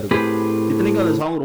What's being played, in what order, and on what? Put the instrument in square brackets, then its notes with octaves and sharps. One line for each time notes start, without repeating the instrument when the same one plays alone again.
[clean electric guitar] A2 C4 G4 G#4 B4